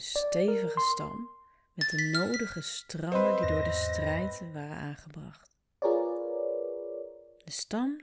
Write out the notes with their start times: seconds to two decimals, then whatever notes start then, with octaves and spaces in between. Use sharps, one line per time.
0.16 D5
0.48 A#4
0.77 C6
1.81 A6
1.99 B6
2.15 F6
2.34 B6
3.12 C4 B4 C5 D#5 C6
3.43 E2 G#2 A#6
5.82 F4 G#4 A#4 B4 C#5 D5